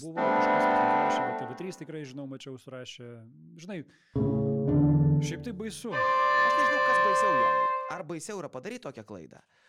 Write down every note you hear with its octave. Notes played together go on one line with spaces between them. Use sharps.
G3 A3 B3 C4 D4
A2 C#3
E2 D3 D4
C5 D5
C5